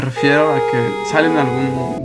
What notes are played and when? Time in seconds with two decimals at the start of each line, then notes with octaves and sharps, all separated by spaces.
0.17 G#4 A#4
1.21 B3